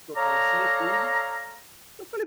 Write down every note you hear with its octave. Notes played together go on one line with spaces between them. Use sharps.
A4 C#5 D5 F5 A#5